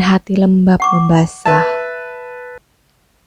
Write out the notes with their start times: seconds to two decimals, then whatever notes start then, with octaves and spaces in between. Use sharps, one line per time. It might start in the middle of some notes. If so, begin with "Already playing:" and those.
0.80 F#5 C#6 D6
1.46 B4 E5 A5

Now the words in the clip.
hati lembab membasah.